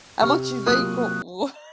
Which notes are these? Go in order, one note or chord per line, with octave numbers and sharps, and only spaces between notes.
C3 C#6 F6
F#3 A#3 F4 D#6 F#6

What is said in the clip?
à moins que tu veuilles qu'on